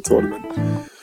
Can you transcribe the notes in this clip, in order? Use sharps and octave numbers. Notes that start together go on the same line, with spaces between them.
E2 E3 G4
G4
A4
E4
A2 E3 D4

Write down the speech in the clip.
tournament.